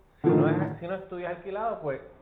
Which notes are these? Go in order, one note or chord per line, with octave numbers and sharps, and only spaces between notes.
A2 D3 D#3 F3